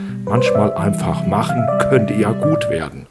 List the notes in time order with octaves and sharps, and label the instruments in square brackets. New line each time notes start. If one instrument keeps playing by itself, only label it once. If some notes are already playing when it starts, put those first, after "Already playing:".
Already playing: [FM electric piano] G3
B2
B4
G3 C5
D5
C3 E5
E3 G3
C3
E3 G3
C3 F5
E5
G3 D5
E5
C3
G3
A2 D5